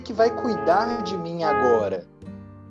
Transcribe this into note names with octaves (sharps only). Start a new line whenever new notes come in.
A2 G#4
G#2 G#4